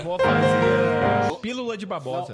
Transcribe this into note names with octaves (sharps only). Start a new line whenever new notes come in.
C5
G#2 D#3 A#3 A#4
C5
A#4
G#2 G3 A#3